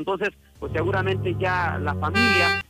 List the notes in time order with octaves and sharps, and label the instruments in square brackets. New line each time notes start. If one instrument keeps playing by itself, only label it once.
[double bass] D2 G#2
F#2
[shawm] G4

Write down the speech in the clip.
Entonces, pues seguramente ya la familia